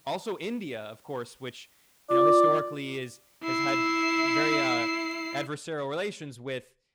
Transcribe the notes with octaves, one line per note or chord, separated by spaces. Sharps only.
F4 D5
E4 C7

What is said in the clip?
Also, India, of course, which you know historically is has had very uh, adversarial relations with